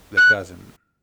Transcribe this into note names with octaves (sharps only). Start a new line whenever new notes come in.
F#6